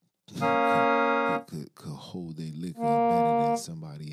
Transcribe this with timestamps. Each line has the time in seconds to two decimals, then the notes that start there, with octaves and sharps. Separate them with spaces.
0.41 A#3 C#4 F5 D#6
2.77 A#3